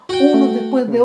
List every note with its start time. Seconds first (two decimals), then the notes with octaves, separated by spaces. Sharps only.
0.09 F#4 G5
0.34 A3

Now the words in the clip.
unos después de Mm.